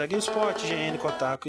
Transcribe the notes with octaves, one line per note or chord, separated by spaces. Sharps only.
A3
A3
A3
A3
A#3
B3
E4